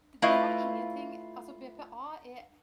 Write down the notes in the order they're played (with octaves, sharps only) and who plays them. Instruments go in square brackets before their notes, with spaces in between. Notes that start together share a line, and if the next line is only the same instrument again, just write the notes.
[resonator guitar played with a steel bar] A3 E4 F4 B4 D#5 F5